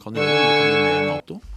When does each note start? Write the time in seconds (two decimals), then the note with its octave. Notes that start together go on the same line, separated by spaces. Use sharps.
0.17 D3 G#5 C#6 E6